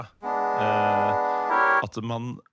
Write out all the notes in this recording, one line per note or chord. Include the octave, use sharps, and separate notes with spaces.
G#3 B3 D4
E4 G4 A#4 C#5